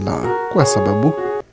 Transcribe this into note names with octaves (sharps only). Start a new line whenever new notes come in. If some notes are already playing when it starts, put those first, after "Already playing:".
Already playing: G#4
F#4 A#4
G#4 C#5
F#4
G#4